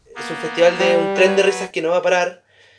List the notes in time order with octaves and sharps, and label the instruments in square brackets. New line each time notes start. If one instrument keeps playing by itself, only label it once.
[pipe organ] A#3 B3
[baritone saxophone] G3
[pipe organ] F#3 B4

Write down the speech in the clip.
es un festival de un tren de risas que no va a parar.